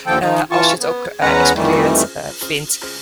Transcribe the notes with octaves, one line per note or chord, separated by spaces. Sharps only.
D#2 D3 F3 A4 G5
D#3 D#4
E3 F4 A5 C#6
B3
E2 G#3 C#4 B4 F#5 A#5
F2 D#3 E3 G3 A3